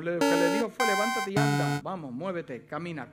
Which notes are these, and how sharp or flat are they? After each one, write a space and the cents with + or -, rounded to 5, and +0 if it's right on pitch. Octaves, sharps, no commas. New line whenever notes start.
C#4 +35 A#4 -35
G5 -25 C6 -5
D3 -45 F#5 -20